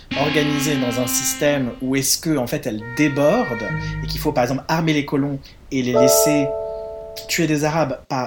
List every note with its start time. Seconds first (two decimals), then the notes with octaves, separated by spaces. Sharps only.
0.11 C4 G#5
2.79 A#4
3.70 G#1 D#3
5.94 A4 D5 E5 A5 E6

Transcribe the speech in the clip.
organisée dans un système où est-ce que en fait elle déborde et qu'il faut par exemple armer les colons et les laisser tuer des Arabes,